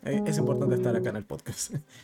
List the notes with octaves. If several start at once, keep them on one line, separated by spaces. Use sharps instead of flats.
G#3
B2
F#3
F#3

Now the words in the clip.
es importante estar acá en el podcast.